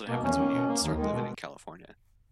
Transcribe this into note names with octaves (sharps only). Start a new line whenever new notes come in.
B2 A#3
E2 C#4
D#3 A#3
B2
A#3
D#2
D#3 G#3
B2